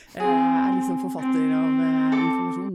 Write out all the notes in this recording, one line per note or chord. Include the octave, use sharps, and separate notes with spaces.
C4 G#4
C4
A4 A5 D6